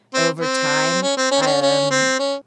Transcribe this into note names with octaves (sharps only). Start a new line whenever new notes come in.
C4
C4
C#4
C4
C#4
C4
C#4
C#4
C4
C#4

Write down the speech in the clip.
over time. Um,